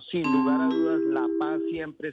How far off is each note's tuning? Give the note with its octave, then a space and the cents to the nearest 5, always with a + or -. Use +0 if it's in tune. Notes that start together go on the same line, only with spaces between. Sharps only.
C4 +0 G#4 -25 A5 +0
E4 +0 G4 +30